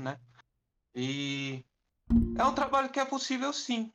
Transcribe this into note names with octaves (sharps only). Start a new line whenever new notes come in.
A#3
E4
F4